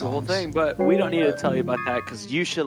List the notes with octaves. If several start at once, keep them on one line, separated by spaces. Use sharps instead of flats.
A2 C3
A#1
G3 F#4 B4 C#5 G5 C7
D5 G6
G#2 D3 F#3 A3 F4
C#6 D#6 G#6 A6 C7 D#7